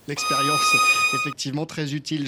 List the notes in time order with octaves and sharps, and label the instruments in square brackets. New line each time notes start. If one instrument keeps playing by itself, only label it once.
[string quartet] D#6